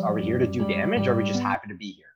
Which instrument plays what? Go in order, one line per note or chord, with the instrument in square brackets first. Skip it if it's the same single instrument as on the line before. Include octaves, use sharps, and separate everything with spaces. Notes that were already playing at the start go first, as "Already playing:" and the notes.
Already playing: [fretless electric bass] F3 [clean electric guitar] G3
[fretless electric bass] F#2
[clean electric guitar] G3 [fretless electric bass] G#3
[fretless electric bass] G#2 [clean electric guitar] G3
[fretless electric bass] B3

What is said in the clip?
Are we here to do damage? Or are we just happy to be here?